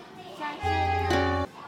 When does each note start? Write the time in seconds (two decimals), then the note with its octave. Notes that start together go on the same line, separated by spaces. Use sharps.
0.63 F2 G4 G#4 G5
1.10 C#4 F#4 D5